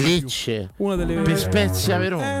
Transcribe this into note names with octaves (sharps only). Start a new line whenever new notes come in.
G1
G3
F#2
G#2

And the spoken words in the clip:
mai più. Lecce Una delle per Spezia Verona.